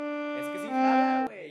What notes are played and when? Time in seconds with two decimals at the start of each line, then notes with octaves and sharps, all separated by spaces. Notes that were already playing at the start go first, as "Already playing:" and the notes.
Already playing: D4
0.71 C4